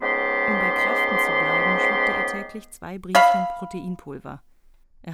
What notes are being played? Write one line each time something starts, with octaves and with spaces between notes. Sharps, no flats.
C#2 G#2 B3 G4 C6
E5 F5 B5